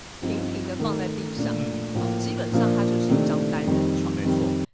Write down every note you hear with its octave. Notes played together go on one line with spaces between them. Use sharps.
G2 F3 C4 D#4
D#3 A3 D#4 A#4
A#2 A3 D4
A2 F3 A#3
A#2 F3 A#3 D4
C3 D#3 A3 D4
F2 D#3 G3
F2 D#3 G3